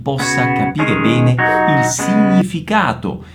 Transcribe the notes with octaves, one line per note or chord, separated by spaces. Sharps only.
C#3 B3 F#4 C#5
D#3 G#3 C#4 G#4 C#5
F#3 D#4 F#4 C#5
C#3 G#3 B3